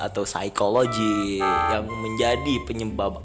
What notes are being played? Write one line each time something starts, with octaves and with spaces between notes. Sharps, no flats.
E5 D6
G#4 A4 D5 G5
C6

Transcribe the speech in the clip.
atau psikologi yang menjadi penyebab